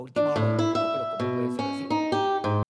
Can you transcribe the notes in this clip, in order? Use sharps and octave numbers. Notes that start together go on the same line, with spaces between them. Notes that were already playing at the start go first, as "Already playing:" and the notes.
D4
A2
E4
E5
B2
C#4
D#4
G4
G#2